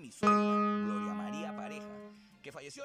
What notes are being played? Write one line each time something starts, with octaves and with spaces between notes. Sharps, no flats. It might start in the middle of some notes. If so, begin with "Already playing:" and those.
G#3 D#6